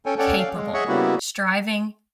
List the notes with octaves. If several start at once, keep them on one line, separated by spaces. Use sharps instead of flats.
C#4 A4 C#5 G5 G#5
C#4 A4 C#5 D5 F#5 G5
F5
G#3
G#4 C#5 D#5 E5 F#5 C#6
C#3 G3 A#3 B3 E4 F#4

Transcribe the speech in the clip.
capable, striving